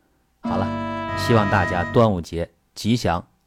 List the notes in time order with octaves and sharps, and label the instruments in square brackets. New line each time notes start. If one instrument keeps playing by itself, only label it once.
[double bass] G1 [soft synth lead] A#3 [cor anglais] E4 [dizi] D5
[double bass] G1 F#2 [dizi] D#5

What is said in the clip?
好了，希望大家端午节吉祥、